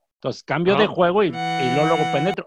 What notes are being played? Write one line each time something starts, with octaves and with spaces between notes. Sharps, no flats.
E3 F#5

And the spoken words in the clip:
Entonces cambio de juego y, y luego, luego penetro.